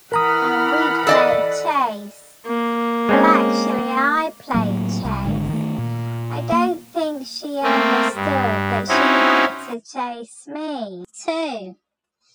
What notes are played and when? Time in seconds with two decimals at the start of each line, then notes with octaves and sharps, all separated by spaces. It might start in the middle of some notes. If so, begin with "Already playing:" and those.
0.12 E3 A#4 F#5 A#5 B5 D#6 F6
1.07 A4 D5 D#5
2.46 A#3
3.09 G#3 C4 C#4
4.54 A2 F#3 A#3
5.05 C2
5.26 G#1 D3 G#3
5.49 D#3 A3
5.78 A#2
6.52 A#3
7.63 A3 A#3 C4
8.15 G2
8.89 C4 C#4 D#4 E4 F#4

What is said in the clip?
and we played chase. Well, actually, I played chase. I don't think she understood that she had to chase me, too.